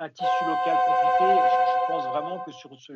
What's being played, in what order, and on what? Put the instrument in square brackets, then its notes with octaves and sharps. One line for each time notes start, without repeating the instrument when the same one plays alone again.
[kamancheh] C5 F#5